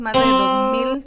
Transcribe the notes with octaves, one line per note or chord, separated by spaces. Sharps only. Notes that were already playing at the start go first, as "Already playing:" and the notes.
C4